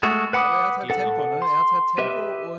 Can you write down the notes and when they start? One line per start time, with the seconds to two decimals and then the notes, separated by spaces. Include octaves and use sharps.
0.03 G#3 A3 F#4
0.33 B4 F#5 B5 D6 D#6
0.90 A4 F#5
1.42 C6
1.98 G4 B4 D#5 E5